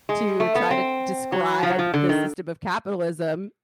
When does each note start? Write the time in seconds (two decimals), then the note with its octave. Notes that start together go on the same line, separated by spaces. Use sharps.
0.09 G#3
0.40 A3
0.55 B3
0.71 C4
1.32 F#3
1.63 F3
1.70 F#3
1.79 F3
1.94 D3
2.09 D#3